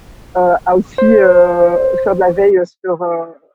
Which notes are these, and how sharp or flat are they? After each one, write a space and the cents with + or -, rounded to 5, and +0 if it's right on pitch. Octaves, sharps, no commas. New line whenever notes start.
C5 +10